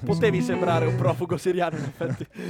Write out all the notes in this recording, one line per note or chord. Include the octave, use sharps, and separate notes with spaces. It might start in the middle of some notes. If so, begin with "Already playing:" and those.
E3
E3
B3
F#3 F#4 A4
B2
G4 B4
F#3